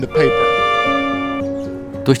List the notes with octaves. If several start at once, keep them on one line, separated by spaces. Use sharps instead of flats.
A#4 D5 F5 D6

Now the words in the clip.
to paper. Durch